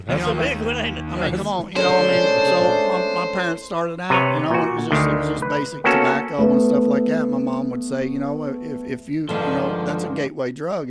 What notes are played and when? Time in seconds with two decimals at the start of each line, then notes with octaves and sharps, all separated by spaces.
0.09 D#2
1.76 G#3 A3 C#4 D4 A4 A#4 C5
4.10 C3 B4 C#5
4.50 A#2 F#4
4.91 D2 D3 D#3
5.42 B4
5.84 A#3 B3 C#4 F#4 A4
6.38 A3 B3
9.29 G2 D3 D#3 F3 G#3 A#3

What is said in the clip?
That's know, a I mean- big one, ain't it? I mean, come on, you know, what I mean, so my, my parents started out, you know, and it was just it was just basic tobacco and stuff like that. My mom would say, you know, if if you you know that's a gateway drug.